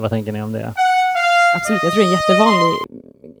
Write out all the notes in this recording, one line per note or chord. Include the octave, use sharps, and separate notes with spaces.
F#5
F5
D#5
C6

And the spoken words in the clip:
Vad tänker ni om det? Absolut, jag tror det är jättevanligt